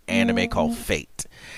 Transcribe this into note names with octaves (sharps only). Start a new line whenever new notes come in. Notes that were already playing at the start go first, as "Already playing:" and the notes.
A#3
A#3